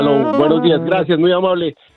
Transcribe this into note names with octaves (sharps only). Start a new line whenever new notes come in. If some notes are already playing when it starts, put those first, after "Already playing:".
Already playing: A3
D#4
C#4
E4
D#4
A3
B3
E3
E3